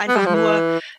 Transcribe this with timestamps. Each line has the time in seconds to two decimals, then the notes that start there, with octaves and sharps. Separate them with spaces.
0.08 B3
0.17 G3
0.26 F3
0.35 E3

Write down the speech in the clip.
einfach nur